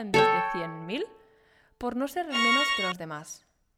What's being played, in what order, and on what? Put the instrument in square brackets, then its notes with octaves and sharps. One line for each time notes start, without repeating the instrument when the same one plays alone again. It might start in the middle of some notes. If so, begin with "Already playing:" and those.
[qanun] A4 C#5 G5
[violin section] C#6 F6 A#6